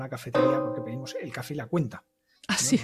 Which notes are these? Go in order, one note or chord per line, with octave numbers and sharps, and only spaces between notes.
B3 C4 D#4 F#4 C5 C#5